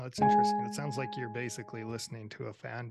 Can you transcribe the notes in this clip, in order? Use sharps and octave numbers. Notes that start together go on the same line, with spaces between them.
G#3 G#5